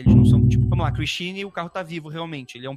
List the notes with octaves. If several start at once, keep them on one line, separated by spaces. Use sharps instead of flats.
C2 G#2 B2